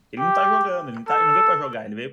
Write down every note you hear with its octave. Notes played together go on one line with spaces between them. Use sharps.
G4
A4